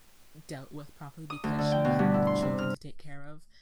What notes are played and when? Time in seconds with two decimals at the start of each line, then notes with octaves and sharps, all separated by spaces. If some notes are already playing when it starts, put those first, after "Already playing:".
1.30 D#6
1.44 D2
1.58 D3
1.72 G5
1.85 B2
1.99 G2
2.14 E4
2.27 C6
2.42 C3
2.59 F6